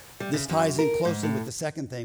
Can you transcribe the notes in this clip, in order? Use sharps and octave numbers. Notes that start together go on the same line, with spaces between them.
G3
C#3
F#2
A#4
G#2
A2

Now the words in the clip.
this ties in closely with the second thing.